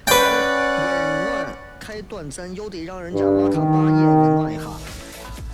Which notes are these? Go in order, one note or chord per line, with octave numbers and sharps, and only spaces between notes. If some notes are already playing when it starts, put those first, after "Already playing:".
C#4 B4 D5 F#5 G5
G2
D#3